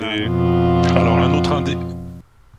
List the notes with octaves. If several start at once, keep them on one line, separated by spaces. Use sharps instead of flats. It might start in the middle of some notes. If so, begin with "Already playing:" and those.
F2 B2 F4